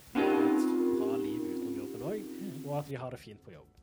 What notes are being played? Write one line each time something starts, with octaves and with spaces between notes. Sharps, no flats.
C4 C#4 D#4 F4 G4 A#4